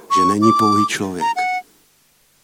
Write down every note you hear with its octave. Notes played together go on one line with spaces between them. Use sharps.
C#6
D6
A#5
F#5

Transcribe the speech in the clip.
že není pouhý člověk.